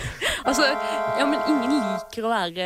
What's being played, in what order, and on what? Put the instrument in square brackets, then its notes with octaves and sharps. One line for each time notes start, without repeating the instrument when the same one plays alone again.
[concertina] G#3 A3 E5 F5 G5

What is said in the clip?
Altså, ja, men ingen liker å være